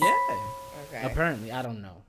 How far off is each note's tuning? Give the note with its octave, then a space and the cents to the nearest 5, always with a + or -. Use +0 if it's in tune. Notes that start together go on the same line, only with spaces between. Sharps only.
C#5 -35 B5 +0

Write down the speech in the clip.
Yeah. Okay. Apparently, I don't know.